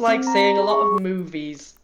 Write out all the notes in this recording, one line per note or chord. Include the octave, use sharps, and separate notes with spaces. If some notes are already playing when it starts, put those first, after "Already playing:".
C4
A#5
G#4
C#6